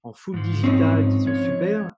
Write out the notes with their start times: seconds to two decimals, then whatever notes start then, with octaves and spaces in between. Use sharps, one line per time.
0.34 G#2 F3
0.64 C4 C#4 D#4
1.26 F3 C#5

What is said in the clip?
en full digital, qui sont super.